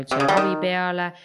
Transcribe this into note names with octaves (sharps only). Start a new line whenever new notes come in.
C3
C#3
G3
D#3